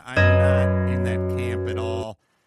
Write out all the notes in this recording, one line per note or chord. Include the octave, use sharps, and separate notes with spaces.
F#2 B4 D#5 G#6 A#6 E7